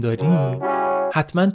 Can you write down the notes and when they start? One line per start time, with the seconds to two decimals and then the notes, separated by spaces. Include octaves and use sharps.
0.18 F#2
0.61 C#3 G3 C#4 E4 F#4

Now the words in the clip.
داریم حتما